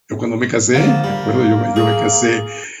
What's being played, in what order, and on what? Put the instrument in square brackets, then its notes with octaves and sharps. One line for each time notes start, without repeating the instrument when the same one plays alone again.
[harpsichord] D3 F3 [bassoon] A#3
[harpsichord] G3
G#4